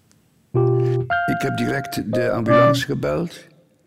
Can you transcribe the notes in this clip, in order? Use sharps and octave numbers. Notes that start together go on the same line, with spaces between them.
B2 F4 G4
F5 F6 G6
C5 D#5
B2 C#4 D5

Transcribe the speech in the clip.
Ik heb direct de ambulance gebeld.